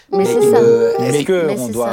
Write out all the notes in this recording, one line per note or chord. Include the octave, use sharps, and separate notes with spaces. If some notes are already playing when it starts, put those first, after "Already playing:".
G4
A#4
G#4
A#4
G4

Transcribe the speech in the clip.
Mais Mais c'est de- ça. Est-ce que mais on c'est doit.